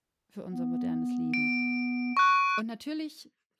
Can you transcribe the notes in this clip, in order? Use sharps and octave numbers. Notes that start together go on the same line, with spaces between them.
B3
D7
C#6 F#6